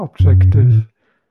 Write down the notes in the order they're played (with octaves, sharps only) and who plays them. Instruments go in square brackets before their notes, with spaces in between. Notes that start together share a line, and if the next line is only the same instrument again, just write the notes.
[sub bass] F#2
G#2
B2
A2